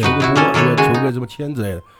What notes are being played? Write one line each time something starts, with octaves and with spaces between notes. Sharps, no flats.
D#4 F#4 B4
C3 E4 F#4
A#3 C#4 A4 G#5
D#3 A#3 A4 B4 C#5
C#3 G#3 F#4 G#5
D#4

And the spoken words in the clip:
求个波，对吧？求个什么签之类的。